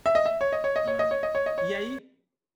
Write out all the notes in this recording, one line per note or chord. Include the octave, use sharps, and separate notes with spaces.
E5
D#5
E5
C#5
D#5
C#5
D#5
C#5
D#5
C#5
D#5
C#5
D#5
C#5